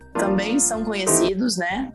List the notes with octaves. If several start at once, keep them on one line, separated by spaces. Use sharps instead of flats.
F3 A#3 D4 F4
E3 A3 C4 D#4 G4